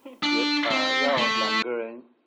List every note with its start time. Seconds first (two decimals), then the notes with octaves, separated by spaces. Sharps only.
0.23 D4
0.71 C4
1.18 A3